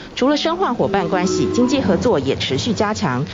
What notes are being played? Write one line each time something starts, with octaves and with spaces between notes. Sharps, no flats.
D#4
G#3
D#4
G#3
F3 G4
D#4
D#4 F#4
D#4
C4
G3